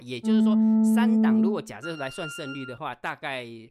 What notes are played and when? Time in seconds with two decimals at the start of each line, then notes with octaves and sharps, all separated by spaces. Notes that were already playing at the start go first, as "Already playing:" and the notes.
0.23 A3
1.82 F6